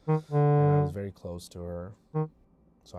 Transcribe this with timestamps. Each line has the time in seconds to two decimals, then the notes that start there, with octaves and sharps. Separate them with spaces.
0.08 D#3
0.31 D3
2.15 D#3